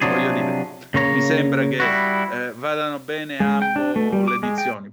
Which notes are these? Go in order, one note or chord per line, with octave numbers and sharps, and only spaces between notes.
C3 F3 F#3 D4 G#4
C#3 A#3 C#5 A#5
G3 E4 F#4
G#3
G5
D4
A3
G3
D6
G#3
G5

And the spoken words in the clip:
voglio dire, mi sembra che eh, vadano bene ambo le edizioni.